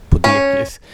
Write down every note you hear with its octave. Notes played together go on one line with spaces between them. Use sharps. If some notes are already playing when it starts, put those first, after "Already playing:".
C#4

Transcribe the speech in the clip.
på dekis.